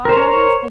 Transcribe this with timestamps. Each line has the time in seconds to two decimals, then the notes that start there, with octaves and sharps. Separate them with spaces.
0.05 A#4
0.09 C5
0.13 A#5
0.17 C#5